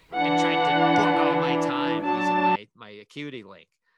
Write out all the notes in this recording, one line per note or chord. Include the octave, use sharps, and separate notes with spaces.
E3 D4 F#5
F#3 D4 A5